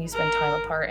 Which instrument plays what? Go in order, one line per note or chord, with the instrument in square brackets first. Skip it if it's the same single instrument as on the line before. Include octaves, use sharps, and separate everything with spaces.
[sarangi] A#4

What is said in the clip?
you spend time apart.